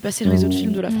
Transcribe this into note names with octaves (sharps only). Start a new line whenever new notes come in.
F#2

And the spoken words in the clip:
passé dans les autres films de la Mhm.